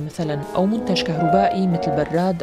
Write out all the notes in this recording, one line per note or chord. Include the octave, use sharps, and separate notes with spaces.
G#3 A3 D#4 G4 G#4
D#2 G#2 G#3 B3
G3 C4 D#4 G#4 F5
A3 A#3 C#4 F#4 C#5 F#5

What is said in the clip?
مثلا أو منتج كهربائي مثل براد